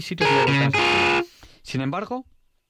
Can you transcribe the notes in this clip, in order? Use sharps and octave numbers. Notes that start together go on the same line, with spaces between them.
G#4 A#4
C#3
F4 G#4